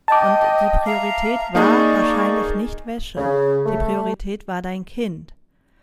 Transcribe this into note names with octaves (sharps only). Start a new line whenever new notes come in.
D#5 G5 A5 D6
E5 F5 A#5
A#3 D#4 G#4 D5 D#5 C#6
C#3
A3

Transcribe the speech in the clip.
Und die Priorität war wahrscheinlich nicht Wäsche. Die Priorität war dein Kind.